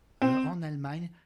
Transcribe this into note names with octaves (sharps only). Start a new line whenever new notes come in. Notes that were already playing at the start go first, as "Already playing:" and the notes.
C4